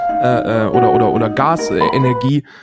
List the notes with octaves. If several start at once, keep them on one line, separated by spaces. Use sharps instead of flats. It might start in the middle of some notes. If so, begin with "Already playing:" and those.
Already playing: F5
D#4
D#4
C#5
F#4
D#4
D#4
D#4
A#4
B5
B4